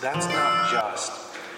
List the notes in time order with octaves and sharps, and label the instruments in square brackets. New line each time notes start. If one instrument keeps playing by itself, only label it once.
[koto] F3
[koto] D5 [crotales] E6 C7 D7
[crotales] F6 F#6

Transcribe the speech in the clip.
That's not just.